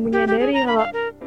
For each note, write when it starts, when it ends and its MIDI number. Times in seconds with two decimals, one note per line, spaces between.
0.12 0.25 67
0.27 0.38 67
0.39 0.52 68
0.54 0.66 82
0.67 0.76 83
0.78 0.90 77
0.93 1.08 70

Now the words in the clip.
menyadari kalau